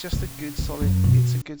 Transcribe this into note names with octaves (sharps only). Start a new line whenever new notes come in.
C#3
C#3
F#2
B2